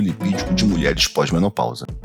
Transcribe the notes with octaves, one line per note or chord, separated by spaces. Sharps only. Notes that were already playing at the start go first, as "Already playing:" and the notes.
F3 E4
D4 F4 F#4 B4 D#5 F#5
C3 F3 F#3 A3
F2